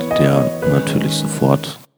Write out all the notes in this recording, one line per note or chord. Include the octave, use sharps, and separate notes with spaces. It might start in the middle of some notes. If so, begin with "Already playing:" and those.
Already playing: E3 B3 C#5
D#5
C#5
D#3 G#3 C#4 B4